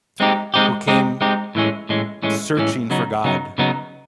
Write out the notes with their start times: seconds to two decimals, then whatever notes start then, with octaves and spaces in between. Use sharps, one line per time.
0.20 G#3 C4 D#4 G4
0.54 G#3 C4 D#4 G4
0.88 G#3 C4 D#4 G4
1.21 G#3 C4 D#4 G4
1.55 A2 E3 G#3 C#4
1.89 A2 E3 G#3 C#4
2.23 A2 E3 G#3 C#4
2.57 A2 E3 G#3 C#4
2.90 C#3 F#3 B3 D#4
3.24 C#3 F#3 B3 D#4
3.58 C#3 F#3 B3 D#4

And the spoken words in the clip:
who came searching for God